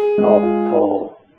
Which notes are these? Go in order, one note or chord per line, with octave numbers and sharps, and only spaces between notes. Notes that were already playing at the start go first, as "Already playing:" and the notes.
Already playing: G#4
G#3
F4